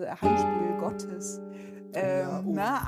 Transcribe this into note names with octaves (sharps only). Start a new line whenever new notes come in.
G3 D4 G#4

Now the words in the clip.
Handspiel Gottes. Ja, Ähm, oh. ne?